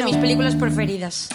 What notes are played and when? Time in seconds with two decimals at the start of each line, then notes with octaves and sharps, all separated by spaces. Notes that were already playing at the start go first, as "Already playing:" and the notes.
0.11 D#2 D4 D5 E5 F#5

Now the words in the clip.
de mis películas preferidas.